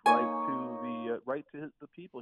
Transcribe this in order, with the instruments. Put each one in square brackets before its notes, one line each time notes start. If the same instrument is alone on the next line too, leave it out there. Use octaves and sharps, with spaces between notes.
[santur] A#3 D#4 C#5 [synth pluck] G#5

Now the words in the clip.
right to the uh, right to the people.